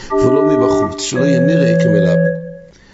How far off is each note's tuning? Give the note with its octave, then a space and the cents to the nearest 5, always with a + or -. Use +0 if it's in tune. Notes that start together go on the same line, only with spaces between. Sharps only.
D4 +0 G4 +0 D#5 +45
E3 +35 C#5 +0